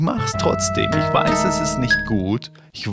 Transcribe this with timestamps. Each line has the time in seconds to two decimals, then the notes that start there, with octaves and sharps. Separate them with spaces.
0.18 G#2 C3 A4
0.33 A1 F#2 G3 E5
0.92 D#3
1.27 D1 G#3 A3 D#4 A4
1.91 G#6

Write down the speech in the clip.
mache es trotzdem. Ich weiß, es ist nicht gut. Ich